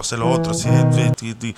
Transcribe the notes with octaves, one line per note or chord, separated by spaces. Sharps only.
E3
B2 D#3